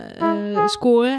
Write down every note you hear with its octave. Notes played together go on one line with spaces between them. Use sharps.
E4
G#4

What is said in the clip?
uh, scoren.